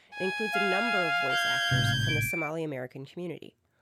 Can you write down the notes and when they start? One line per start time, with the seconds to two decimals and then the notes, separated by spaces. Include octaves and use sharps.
0.15 G#5
0.53 F5
1.32 G6 G#6
1.71 G#1 A2 C3
2.09 D7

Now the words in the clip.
and includes a number of voice actors from the Somali American community.